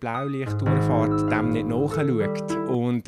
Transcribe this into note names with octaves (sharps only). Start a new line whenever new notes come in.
D#6
G#2
G#1
E6
F5
A4
G3
E4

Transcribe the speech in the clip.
Blaulicht durchfährt, dem nicht nachschaut. Und